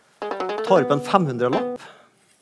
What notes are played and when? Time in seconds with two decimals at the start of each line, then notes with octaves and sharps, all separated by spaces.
0.22 G#3
0.31 G3
0.40 F#3
0.49 G#3
0.58 A3
0.67 A#3
0.76 B3
1.53 C4
1.57 B3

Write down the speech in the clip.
tar opp en 500-lapp,